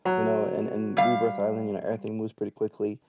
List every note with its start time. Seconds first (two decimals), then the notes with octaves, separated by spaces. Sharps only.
0.05 F#3
0.97 G3 F5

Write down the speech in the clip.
You know, and and Rebirth Island, you know, everything moves pretty quickly.